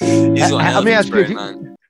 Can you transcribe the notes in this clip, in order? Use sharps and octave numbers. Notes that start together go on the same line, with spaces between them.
A2 E3 A#3 C#4 E4 F4
G3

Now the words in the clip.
He's got Uh, let me ask you if you- man.